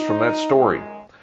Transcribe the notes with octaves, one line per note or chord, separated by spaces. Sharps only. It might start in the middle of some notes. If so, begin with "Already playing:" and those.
Already playing: D#4
F#2 D#3 G#3